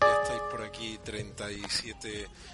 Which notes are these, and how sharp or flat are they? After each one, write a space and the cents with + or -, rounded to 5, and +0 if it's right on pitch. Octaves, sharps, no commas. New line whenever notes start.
G#4 +0 D5 +0